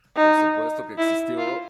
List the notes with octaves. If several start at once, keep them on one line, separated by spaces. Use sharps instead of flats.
D#4
E4
F4